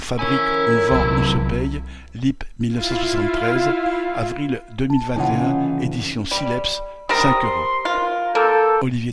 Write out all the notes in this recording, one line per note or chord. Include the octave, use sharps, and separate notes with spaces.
F2 D#3 E4 A#4 C#5 G#5
C2 C3 F#3
E4 F4 F5
A5
C#3 E3 A#3 C#4 D#4 F4 F#5 G#5
G3
G3 C4 A#4 D#6
C6
F4 A#4
A#3 A4 G6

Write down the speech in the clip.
fabrique, on vend, on se paye, LIP 1973, avril 2021, édition Sileps, 5 euros. Olivier